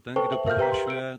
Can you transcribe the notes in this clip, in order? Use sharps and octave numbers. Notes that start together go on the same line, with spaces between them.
A4 B4 C5 G5 A5 C#6
E5 F#7
A#4 E5 F5 F6 G6
G4 B4 G5 A#5 B6
C6 F#7
E6 D7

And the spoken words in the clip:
ten, kdo prohlašuje